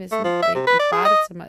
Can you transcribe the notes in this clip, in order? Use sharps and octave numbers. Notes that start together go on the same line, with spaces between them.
A3
F3
E5
C3
B4
D5
G#4
D#5